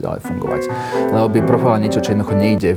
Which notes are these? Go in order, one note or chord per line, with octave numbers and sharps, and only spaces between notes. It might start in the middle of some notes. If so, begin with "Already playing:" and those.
B3
F#4 C5
B2
A3 C4 G4 B4
A2
E3 G3 C4 F#4
F#3
C4 G4 D5
B3
D4 A4 D5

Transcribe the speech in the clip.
ďalej fungovať. Lebo by propagoval niečo, čo jednoducho nejde